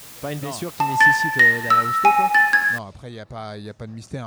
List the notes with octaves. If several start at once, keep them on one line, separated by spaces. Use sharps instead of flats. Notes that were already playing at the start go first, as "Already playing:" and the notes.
A5
A6
A#6
E6
G#5
A6
G#6